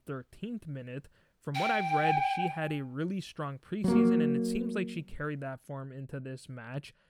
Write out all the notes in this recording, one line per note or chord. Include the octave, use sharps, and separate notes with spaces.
G5
F#3 A#3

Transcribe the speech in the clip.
13th minute. From what I've read, she had a really strong preseason and it seems like she carried that form into this match.